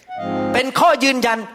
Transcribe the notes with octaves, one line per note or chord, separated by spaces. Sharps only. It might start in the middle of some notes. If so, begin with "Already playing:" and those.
F#5
G#2 F3 G#3 C4 D#5 F5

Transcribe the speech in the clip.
เป็นข้อยืนยัน